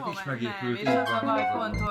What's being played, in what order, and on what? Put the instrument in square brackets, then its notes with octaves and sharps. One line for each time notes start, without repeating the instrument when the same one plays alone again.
[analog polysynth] C4 B4 E5 F5 G#5
C6 C#6 G6
C#4
C5 F#5
E4
A1 C7